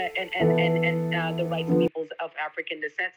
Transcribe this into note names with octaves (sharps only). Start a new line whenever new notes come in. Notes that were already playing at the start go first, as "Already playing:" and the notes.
Already playing: A4
E3 B3 E4 A4
D3 F3 B3